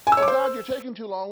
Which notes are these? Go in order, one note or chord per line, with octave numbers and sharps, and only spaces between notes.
G#5
E6
C#5
D6
C5